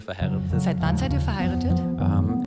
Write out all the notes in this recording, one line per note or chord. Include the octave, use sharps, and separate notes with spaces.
F2 C#3 F#3
F2 C#3 F#3
D#2 C#3 F3
D#2 C#3 F3
F2 F3 B3
F2 F3 B3
F#2 D#3 F#3 B3
B3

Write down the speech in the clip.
verheiratet. Seit wann seid ihr verheiratet? Ähm,